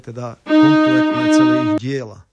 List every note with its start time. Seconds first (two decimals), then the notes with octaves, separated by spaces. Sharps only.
0.47 D#4
1.15 D#4